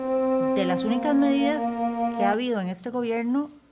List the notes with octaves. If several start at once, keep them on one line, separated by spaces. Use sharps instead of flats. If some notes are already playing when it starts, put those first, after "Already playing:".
Already playing: C4
A#3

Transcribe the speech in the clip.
de las únicas medidas que ha habido en este gobierno